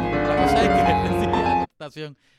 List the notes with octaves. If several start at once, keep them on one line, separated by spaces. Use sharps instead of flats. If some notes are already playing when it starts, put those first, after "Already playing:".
Already playing: G#1 F3 G#5
D3 D5
D5
C#2 F#5
F5
F#3 D5
F5
F#1 G#5
F3
F2 A5
G#5